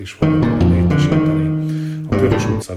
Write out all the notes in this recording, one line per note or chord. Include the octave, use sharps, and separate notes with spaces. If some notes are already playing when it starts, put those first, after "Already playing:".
D#3
A#2
F2
D3
D#3
G2
A2